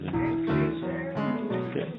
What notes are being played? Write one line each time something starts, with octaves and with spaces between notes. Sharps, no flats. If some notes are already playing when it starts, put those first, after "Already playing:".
E1 E3
D2 D3 F#3 A3
E2 F#3
D3 G#3 C#4
B3
A3
G#3
B2 F#3